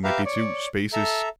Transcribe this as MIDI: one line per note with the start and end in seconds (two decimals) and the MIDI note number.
0.04 0.22 67
0.04 0.22 71
0.04 0.22 76
0.04 0.22 77
0.04 0.22 82
0.25 0.68 73
0.25 0.68 74
0.93 1.29 69
0.93 1.29 76
0.93 1.29 82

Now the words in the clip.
med DTU Spaces